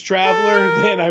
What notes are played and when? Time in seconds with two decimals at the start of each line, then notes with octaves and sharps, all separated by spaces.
0.24 A4
0.55 A#4